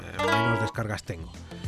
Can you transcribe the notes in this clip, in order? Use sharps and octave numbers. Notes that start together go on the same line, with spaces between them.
C#4 D4 E4 A#4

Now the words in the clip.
menos descargas tengo.